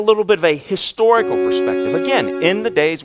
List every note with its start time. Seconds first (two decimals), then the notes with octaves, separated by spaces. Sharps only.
1.17 C#4 F#4